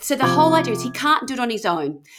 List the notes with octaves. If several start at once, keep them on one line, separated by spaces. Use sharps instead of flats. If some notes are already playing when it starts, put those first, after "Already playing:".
C3 F3 D6 G#6